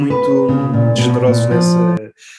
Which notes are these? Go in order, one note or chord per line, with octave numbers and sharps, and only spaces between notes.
B4
C#3
A#2
B2
A#2
F3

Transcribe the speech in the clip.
muito hum, generosos nessa,